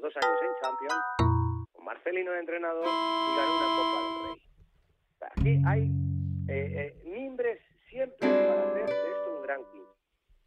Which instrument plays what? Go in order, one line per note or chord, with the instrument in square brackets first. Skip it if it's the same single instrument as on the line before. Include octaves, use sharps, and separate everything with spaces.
[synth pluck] B4 G5 A5 D#6 F6 A#6
A#5 E6
F#5 B5 D#6 F#6 G6
F2 A#2 E4 A#5 B5 C#6
[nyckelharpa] E4 C6
[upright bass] F#2 C#3
[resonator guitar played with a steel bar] G3 G#3 C4 D4 E4 F#4
B4 D5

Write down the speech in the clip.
dos años en Champions, con Marcelino de entrenador, y ganó una Copa del Rey. Aquí hay eh, eh, mimbres siempre para hacer de esto un gran club.